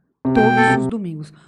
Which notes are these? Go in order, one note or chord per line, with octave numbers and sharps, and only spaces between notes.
C3
B2 G5
A4
C3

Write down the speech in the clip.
Todos os domingos.